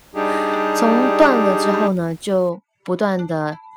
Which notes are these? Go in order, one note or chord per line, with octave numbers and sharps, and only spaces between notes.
G3 D4 D#4 G4 G#4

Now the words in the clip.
从断了之后呢，就不断的